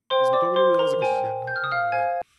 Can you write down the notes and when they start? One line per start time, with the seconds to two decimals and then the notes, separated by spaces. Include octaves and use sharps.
0.10 C5 G5 C6
0.33 D5 D6
0.56 C5 C6
0.79 A#4 A#5
1.01 C5 G5 G#5
1.47 G6
1.56 F6
1.64 D#6
1.71 F5 F6
1.92 C5 F5 G#5 G#6